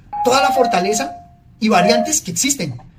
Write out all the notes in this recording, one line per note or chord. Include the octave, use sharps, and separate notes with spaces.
G#5
G5
F5
F5
D#5